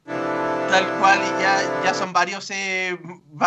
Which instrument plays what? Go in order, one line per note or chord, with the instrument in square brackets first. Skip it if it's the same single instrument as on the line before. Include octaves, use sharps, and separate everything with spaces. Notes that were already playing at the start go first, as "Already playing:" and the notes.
[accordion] C3 E3 F3 D4 E4 A4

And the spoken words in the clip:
tal cual y ya, ya son varios, eh,